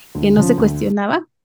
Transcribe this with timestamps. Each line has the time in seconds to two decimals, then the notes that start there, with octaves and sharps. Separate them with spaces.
0.15 D2
0.37 C#3 F3
0.58 D2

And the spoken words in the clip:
que no se cuestionaba